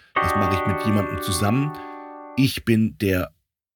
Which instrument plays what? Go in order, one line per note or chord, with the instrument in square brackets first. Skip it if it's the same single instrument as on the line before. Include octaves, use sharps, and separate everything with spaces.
[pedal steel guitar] D4 F#4 G4 C#5 D#5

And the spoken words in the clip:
Das mache ich mit jemandem zusammen, ich bin der